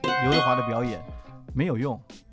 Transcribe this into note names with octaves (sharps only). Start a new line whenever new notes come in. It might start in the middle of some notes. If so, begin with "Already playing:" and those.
C5 F#5
D#5 C6 C#6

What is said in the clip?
刘德华的表演，没有用，